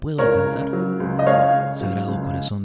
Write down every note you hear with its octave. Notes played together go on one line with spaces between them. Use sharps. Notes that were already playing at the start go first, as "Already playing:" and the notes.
C#2 A#4 C#5
C#3
F#3
C#2
D#5
C#2 C#5 F5
C#3
F#3
C#2